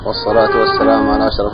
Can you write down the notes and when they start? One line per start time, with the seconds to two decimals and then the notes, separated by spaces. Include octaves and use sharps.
0.14 A#4
0.30 G#4
0.47 G4
0.63 G4
0.79 C#4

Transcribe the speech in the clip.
والصلاة والسلام على أشرف